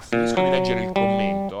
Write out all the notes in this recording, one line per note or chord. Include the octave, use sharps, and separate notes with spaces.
A#2
F#3
G3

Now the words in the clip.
Finisco di leggere il commento.